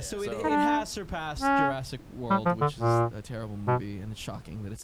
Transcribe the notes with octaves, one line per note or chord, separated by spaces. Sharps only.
D#4
D4
C#4
G3
F3
D3
A#2
B2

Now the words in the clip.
so, it, it has surpassed Jurassic World, which is a terrible movie, and it's shocking that it's